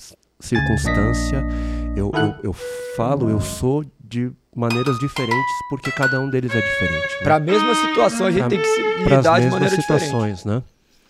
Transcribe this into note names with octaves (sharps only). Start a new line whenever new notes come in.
D2 C#3 G#5 A6
A#1 A#3 D4 D#5 A#6 B6
D#3 E4 A4 F#5 F#6
B4
D#3 C4
F#2 G#3
D#6
D#6
C6
B5
E5
F#6
C#5
D#4
A#3
A4
G#5